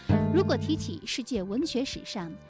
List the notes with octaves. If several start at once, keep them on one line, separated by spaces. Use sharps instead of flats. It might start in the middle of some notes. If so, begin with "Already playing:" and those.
G2 D#3 G#3 A3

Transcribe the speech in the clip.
如果提起世界文学史上